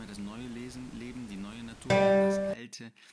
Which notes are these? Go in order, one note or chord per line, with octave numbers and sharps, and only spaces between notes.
G3